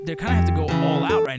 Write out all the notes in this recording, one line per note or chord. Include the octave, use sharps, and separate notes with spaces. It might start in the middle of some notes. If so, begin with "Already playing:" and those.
Already playing: G4
F2
C#3 E3
A4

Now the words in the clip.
they kind of have to go all out right